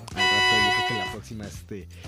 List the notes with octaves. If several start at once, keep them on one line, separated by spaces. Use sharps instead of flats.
F#4 B5